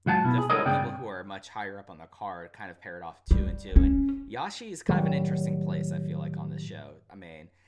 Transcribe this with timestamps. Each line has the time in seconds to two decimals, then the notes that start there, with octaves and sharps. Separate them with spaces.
0.06 C#2 F#3 F#5 A5
0.24 B2 E4
0.38 G#4
0.50 G3 E4 A4 A#4 C#5 D#5
0.66 G2 C#3 C4 G#4 D5 G5
3.31 G3
3.76 C#4
4.89 A2 D#3 F#3 G3